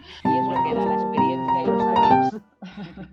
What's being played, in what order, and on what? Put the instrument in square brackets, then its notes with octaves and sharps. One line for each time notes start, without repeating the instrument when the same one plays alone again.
[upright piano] C3 A5
A#5
G3 A#3
A5
C3 A#5
A#5
G3 A#3
A5
A#5
A5
C3 G5